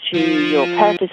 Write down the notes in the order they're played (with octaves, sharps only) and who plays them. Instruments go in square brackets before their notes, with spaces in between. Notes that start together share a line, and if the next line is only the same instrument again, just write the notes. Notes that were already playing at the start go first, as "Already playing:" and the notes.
[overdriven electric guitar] F3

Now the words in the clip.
to your purpose